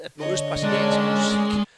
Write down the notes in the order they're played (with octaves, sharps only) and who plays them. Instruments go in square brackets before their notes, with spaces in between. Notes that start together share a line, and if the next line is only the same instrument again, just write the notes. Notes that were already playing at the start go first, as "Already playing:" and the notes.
[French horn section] D3 [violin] C#5 D#5
[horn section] D#3 C#4 D4 [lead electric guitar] G#3